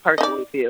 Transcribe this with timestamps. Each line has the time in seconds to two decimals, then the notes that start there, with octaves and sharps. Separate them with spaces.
0.18 D#5
0.21 D#4
0.23 D5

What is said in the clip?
personally feel?